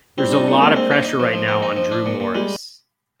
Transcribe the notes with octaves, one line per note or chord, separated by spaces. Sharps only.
G3 C4
D4
D#4
D4
A#2 C4
G#3 A#3
C4
D#4
D#4
F3
F3
C4
D#4
F3
D4
A#2
A#2
G3 G#3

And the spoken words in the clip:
there's a lot of pressure right now on Drew Morris.